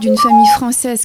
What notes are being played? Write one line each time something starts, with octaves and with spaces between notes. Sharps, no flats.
C5
D6
G#5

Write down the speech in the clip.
d'une famille française